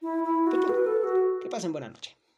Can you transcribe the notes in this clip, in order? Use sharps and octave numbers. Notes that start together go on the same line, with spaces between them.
E4
E4
F#4
B4
A4
F#4